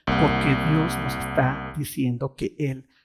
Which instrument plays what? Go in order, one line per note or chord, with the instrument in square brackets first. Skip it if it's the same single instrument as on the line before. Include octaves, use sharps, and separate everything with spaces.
[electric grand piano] C2 A#3 F#5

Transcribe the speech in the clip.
porque Dios nos está diciendo que Él